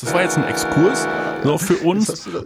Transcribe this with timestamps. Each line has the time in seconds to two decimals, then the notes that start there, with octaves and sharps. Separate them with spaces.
0.06 D2 C#3 E3 F#4 A#4 D5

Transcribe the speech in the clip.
Das war jetzt ein Exkurs ja, so für uns.